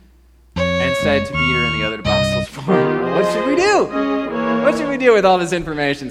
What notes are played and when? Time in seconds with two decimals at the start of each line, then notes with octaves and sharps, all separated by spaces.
0.56 F2 C#5
1.03 F#1 G#3
1.34 D#2 C#6 F6
2.05 C2 G2 D#5
2.68 D#3 B3 F4 G4
3.02 F3 G#4 C5 D#5
3.90 G#3 C#4 G#4 D#5
4.29 E3 A#3 C#5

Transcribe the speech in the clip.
and said to Peter and the other apostles, well, what should we do? What should we do with all this information?